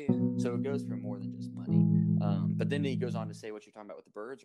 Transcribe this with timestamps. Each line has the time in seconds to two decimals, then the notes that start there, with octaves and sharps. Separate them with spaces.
0.08 A#2 F#3 B3
1.67 A2 E3 G#3